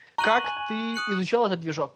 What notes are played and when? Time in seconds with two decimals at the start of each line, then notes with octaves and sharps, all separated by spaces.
0.18 A#5 C#6 F#6 D#7 F#7
0.31 A#5
0.44 G#5
0.57 G#5
0.94 D#6 F#6 C#7 F#7